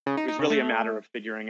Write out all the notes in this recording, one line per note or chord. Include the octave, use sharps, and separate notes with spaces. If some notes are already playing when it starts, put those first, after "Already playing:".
C#3
D#4
D#4
C#3
A3